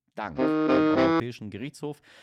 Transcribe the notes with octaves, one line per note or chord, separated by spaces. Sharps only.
C3 D#3
C3 D#3
C3 E3